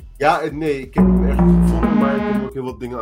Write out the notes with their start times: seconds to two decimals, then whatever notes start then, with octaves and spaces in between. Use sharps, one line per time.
0.98 A#1 F#3
1.39 F3
1.83 G#3 A#3